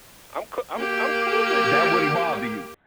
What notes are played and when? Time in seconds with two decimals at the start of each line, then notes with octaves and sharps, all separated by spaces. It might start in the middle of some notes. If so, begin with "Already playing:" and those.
0.76 A#3 G4